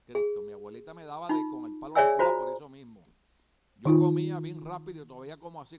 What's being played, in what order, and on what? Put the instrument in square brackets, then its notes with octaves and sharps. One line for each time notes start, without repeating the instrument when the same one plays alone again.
[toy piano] G#4
D#4 F4
G#4 C#5 D5 E5 G#5 E6
F4 F#4 C5 A#5
[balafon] D#3 D#4 F4